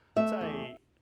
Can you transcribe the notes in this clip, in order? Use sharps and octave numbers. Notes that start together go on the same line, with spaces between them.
A3 E5
E2